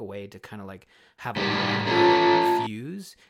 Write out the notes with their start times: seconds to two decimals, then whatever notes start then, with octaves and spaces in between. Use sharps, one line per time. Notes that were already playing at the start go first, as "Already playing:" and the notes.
1.36 A2 D#3 G3
1.87 A3 C#4 F4 A5 A#5